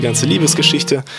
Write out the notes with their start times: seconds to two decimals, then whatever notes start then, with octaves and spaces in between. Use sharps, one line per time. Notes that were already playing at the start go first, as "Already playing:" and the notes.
Already playing: A#2 D#3
0.16 A3
0.37 F3
0.59 A#4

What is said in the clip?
ganze Liebesgeschichte.